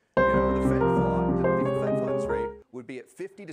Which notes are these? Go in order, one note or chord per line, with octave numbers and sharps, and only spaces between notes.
C2 C5
C2
C4
C3
F3 A#4
C2
F3
C3
G#3 C5
C3 C#5
G#3
C3 D#5
G#3 C#5
C#2
A#4